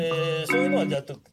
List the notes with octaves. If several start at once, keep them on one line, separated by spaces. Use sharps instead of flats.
D3
G3 D4 F#4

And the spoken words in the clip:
で、そういうのはちゃんと